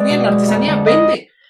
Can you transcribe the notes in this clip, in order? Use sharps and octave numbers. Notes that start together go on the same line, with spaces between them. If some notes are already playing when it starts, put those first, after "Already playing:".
Already playing: G#3 B4 D5
B2
G#3
F2
D3 G#3
F2 D#5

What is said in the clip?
bien, la artesanía vende.